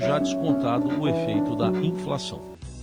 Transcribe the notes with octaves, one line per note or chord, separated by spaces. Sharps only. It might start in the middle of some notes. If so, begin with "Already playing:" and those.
Already playing: F#3 G#3 C#5 E5
C#4
C#4
D4
E3
D4
F#3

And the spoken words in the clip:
já descontado o efeito da inflação.